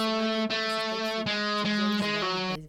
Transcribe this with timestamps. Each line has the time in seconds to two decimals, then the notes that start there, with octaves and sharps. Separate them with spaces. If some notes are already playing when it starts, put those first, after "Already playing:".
Already playing: A3
0.50 A3
1.26 G#3
1.65 G#3
2.02 G#3
2.22 F#3